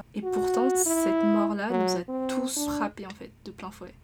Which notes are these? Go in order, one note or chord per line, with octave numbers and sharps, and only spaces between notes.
F#4
E4
F#3
C4
D4